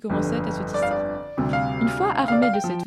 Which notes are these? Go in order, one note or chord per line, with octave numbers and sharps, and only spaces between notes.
G1 F2 D3 G3
D5
F5
D5
D2 C3 G3
F5
F5
D5
F5
G5
F3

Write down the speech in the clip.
commençaient à se tisser. Une fois armées de cet